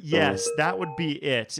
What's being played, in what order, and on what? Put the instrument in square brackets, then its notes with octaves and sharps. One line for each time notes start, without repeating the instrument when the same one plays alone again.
[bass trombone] G2 [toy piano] A#4
[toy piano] D5
A#4
G5
A5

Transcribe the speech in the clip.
Yes, that would be it.